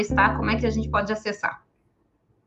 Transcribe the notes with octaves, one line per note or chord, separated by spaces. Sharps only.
D2 C4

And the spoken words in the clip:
está, como é que a gente pode acessar.